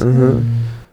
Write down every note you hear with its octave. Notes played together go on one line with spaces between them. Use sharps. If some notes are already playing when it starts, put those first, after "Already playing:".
A#3
B3
A#2